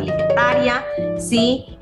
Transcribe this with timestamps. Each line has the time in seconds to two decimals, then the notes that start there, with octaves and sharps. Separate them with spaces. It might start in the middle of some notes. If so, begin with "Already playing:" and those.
Already playing: F#2 D3 F3
0.08 D#5
0.19 D#5
0.30 C#5
0.42 D5
0.52 D5
0.98 G#2 F3
1.37 E5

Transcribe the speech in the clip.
alimentaria, ¿sí?